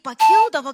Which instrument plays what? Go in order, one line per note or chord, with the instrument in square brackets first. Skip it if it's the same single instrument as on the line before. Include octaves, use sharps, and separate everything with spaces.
[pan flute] A5